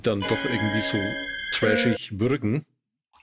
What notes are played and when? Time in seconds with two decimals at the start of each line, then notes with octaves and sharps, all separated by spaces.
0.22 C#4 G#4 B4 D#5 G6 G#6 C7
1.62 A#3 B4 C5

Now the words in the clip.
dann doch irgendwie so trashig wirken,